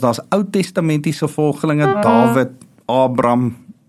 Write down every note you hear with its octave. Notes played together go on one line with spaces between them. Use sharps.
G4
G#3
A#3